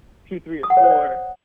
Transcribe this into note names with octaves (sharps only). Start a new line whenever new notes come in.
D#6
F#5
C#5
C5
D5